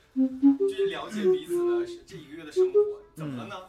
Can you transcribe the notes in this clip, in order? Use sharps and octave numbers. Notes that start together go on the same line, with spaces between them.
C4
C#4
G4
G4
F#4
F4
F#4
G#4